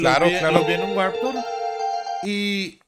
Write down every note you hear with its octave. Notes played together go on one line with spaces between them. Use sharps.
G5
F5
A#4
A4
A#4
A4
G5
F5
G5
F5
G5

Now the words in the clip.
claro, vi- claro. Los vi en un Warp Tour. Y